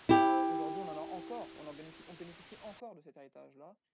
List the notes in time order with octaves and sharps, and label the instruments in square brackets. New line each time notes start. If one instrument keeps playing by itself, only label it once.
[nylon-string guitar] E4 G4